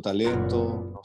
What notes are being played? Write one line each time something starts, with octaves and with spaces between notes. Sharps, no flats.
F#1 A#2 B3 F4 F#4 A#5